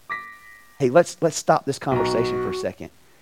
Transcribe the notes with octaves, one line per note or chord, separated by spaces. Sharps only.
D6 A#6 B6
B1 F#4 A#5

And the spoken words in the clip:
hey, let's, let's stop this conversation for a second.